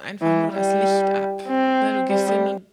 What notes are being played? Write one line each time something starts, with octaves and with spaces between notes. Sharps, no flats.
E3
G3
C4
G3